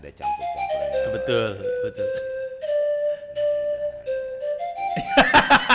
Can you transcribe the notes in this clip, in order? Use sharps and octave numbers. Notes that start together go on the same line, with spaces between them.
G#5
F5
G5
D#5
D5
C5
B4
C5
D#5
D5
D5
C5
D5
F5
G5
F5
G5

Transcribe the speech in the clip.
ada campur-campurannya. betul, betul. Mudah-mudahan ya sih.